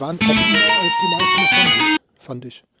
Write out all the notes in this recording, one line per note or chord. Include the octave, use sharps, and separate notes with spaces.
A3
E4
A#4
A#5
F#4
G5
B3
G#4
D#4